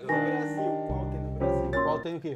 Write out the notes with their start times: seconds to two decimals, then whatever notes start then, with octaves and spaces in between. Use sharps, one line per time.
0.09 D#3 D4 G#5 A#6
0.57 G4 D#5 G5
0.90 C2
1.40 C#3 F3 G4 C5 C#5
1.73 F#2 A#2 C#5 C6 A6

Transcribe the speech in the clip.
No exato. Brasil, qual tem no Brasil? Qual tem o quê?